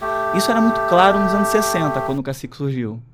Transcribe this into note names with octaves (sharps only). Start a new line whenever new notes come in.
A3 G4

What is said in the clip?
Isso era muito claro nos anos 60, quando o cacique surgiu.